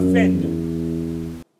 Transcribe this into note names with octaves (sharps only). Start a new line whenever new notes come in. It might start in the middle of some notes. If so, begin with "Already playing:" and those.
Already playing: F#2
E2